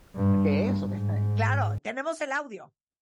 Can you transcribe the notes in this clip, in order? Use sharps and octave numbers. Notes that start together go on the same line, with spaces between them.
G2
G#2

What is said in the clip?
que eso que está ahí. Claro, tenemos el audio.